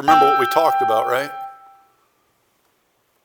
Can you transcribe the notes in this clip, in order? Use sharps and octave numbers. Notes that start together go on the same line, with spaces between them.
G5 E6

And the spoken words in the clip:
remember what we talked about, right?